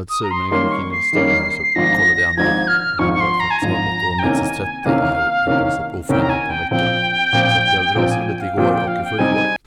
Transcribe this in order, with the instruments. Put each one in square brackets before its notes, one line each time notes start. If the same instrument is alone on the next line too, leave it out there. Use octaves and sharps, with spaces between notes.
[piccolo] D#6
A#5
C6
[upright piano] D#3 G3 A#3 C#4 [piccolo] C6
[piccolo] C#6
C7
[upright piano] D#3 G3 A#3 C#4
[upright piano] G#1 G#2 F3 [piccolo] A#6
[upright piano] G#1 G#2 F3 [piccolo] G#6
[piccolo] F6
[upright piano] G#1 G#2 F3 [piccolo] C#6
[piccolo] C#6
C6
A#5
G#5
[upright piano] G#1 G#2 F3 [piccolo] A#5
[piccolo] G5
[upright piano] C2 C3 D#3 A#3 C#4 [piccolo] G#5
[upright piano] C2 C3 D#3 A#3 C#4 [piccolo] F5
[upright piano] C2 C3 D#3 A#3 C#4
[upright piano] C2 C3 D#3 A#3 C#4 [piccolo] G5
[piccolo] A#5
G#5
G5
[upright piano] A#1 A#2 F3 C4 [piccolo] G5
[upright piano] A#1 A#2 F3 C4
[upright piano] A#1 A#2 F3 C4 [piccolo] G5
[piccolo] G#5
G5
F5
[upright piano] A#1 A#2 F3 C4 [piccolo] G5
[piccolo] G5
F5
G5
[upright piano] C3 G3 C4 D#4 [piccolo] G#5